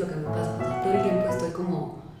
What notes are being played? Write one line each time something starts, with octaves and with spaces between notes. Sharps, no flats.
A2 E3
B2 E5
F#5
F#5
B2 E5
D#5
D#5
B2 B4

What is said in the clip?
lo que me pasa, o sea, todo el tiempo estoy como,